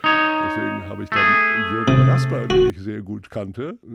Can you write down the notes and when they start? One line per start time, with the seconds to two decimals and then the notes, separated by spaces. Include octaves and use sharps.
0.04 D#4 C#5
1.12 A3 G#4
1.88 C3
2.50 F#4